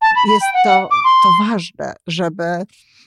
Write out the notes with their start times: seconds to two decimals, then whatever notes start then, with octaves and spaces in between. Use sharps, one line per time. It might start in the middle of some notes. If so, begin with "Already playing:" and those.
0.01 A5
0.15 B5
0.27 B5
0.40 G5
0.53 F#5
0.65 F#5
0.90 D6
1.04 C6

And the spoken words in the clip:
jest to, to ważne, żeby